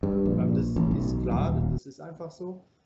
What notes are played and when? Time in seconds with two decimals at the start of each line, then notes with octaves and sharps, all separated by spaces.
0.03 G2
0.26 A#1
0.76 A1
0.91 B1
1.31 D#1